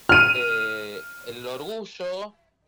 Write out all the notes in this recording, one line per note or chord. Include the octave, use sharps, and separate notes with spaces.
F6 D#7